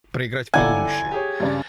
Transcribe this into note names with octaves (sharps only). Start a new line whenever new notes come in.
G1 E4 A4 D5 F#5 G#5 A#5
G4 G#4 C#5
G2 C#3 G3 D5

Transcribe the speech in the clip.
проиграть предыдущие.